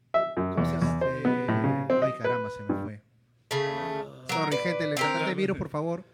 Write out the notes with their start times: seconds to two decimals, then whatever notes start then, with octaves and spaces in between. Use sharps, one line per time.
0.14 E5
0.37 F#2
0.58 E2
0.82 E2
1.01 C5
1.25 B3
1.48 A2
1.64 C#3
1.90 C4
2.02 D#5
2.24 B4
2.69 G2
3.51 C#3 A3
4.29 F#3 A#4
4.51 B4 D5
4.97 C4 G4 A#4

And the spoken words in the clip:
¿Cómo se llama? Este... Eh, Ay, caramba, se me fue. Sorry, gente, el cantante de Claro. virus, por favor.